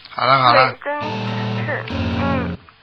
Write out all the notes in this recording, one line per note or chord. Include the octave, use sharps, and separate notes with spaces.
A#2 G3 A4
E6 A#6 C#7
A#1 F2 G#2 A#3 C#4
C3 F3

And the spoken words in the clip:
好了，好了对，，真是，嗯，